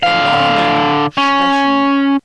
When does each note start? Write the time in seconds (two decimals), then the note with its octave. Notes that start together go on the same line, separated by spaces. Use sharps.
0.03 D3 F5
1.18 C#4